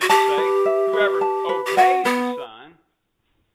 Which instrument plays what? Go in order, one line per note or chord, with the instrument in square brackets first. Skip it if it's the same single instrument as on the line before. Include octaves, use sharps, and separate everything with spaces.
[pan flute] F#4
[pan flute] G4 [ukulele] A5
[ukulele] B4
E5
B4
A5
B4
[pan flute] G4
[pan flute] F#4 [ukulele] F#5
[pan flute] B3 [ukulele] B4